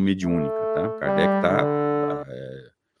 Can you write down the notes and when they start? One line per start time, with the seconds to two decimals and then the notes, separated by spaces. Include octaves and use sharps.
0.24 A3
1.05 G3
1.49 D3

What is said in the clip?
mediúnica, tá? Kardec está é,